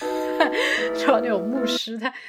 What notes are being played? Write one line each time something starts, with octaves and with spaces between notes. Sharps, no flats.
D#4 F#4 B4 D#5 A5
A3 E4 G#4 B4 E5
B3 E4 B4 E5